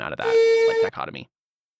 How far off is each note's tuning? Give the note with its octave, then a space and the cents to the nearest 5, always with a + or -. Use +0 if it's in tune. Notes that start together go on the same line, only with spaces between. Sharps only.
A#4 -45